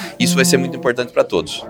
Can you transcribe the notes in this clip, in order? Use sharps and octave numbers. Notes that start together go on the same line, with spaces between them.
F3
E3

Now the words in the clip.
Isso vai ser muito importante para todos.